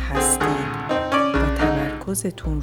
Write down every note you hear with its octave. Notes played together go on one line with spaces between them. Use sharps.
D3 C4 G#4
G#1 D2 D3 G#4
C4 D#4
C#4 D5
C#3 D4
G#2 D3 D#4